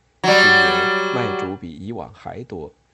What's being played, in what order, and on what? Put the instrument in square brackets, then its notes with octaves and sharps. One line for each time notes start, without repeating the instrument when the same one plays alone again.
[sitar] F#3 G3